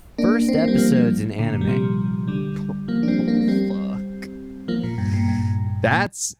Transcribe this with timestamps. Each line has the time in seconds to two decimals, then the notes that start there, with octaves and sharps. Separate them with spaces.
0.18 A#3 D4
0.49 C4
0.59 A#3
0.68 G3 C4
0.78 F3 A#3
1.39 A#2 D3
1.61 G3
1.68 C3 F3
2.28 D3 G3
2.88 F3 A#3
3.03 D4
3.08 G3 C4
3.28 A#3 D4
3.41 A#3
3.48 G3 C4
4.68 F3 A#3
4.83 A#2
4.98 G2
5.13 A#2
5.28 G2
5.88 A#2